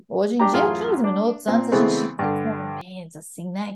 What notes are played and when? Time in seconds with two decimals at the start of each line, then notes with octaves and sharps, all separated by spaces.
0.40 D4 G4 A#5
0.54 A1 F#2 F4 G#4 F6
1.04 D4
1.47 A#2 C4
1.72 C#3 E3 G#3 A3 B3 C4
2.19 G2 D3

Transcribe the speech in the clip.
Hoje em dia, 15 minutos. Antes a gente tinha até movimentos assim, né?